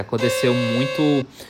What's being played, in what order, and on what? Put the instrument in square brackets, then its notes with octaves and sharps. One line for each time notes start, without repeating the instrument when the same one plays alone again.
[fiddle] C5 C#5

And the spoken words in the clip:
aconteceu muito